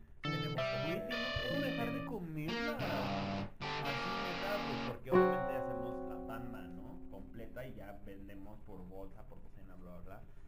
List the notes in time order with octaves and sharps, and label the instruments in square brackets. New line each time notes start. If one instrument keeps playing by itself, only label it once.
[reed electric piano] D3 E3 [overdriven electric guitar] A4
[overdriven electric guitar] G3 [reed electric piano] E5
[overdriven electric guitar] D5 D#5
[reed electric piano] E3 C#4
[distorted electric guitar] A#3
G2 C#3
D3 G4
A#3 C#4
[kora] F#3 C4 F#4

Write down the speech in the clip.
Tenemos como Güey, yo no puedo dejar de comerlas. Así neta, pues porque obviamente hacemos la tanda, ¿no? Completa y ya vendemos por bolsa, por docena, bla, bla, bla.